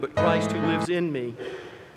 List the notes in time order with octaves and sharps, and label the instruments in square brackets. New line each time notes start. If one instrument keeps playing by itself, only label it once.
[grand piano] G#2 E3 A3 B4 D#5
E3 A3